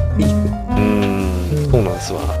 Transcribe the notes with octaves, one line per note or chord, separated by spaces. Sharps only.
G#3
B3